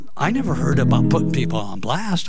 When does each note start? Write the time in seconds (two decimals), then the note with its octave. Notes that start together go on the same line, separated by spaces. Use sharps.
0.25 E3 B3
0.41 E3
0.48 D#3
0.57 E3
0.73 B2 G#3
0.89 D#4
1.05 G#4
1.21 E3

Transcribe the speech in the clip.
I never heard about putting people on blast.